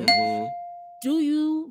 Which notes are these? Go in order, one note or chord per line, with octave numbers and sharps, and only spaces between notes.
F5